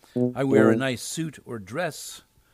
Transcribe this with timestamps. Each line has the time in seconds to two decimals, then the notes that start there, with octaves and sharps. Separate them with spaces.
0.15 B2
0.51 A2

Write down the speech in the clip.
I wear a nice suit or dress,